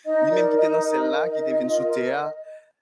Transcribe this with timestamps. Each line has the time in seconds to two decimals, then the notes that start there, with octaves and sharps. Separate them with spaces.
0.06 D#4 D#5
0.31 A#4 D5
0.56 D#4 D#5
0.81 A#4 D#5
1.06 D#4
1.32 A#4
1.57 F4
1.82 A#4